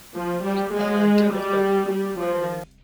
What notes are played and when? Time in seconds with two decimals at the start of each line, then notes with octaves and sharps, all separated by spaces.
0.15 F3
0.43 G3
0.73 G#3
1.32 G3
1.90 G3
2.19 F3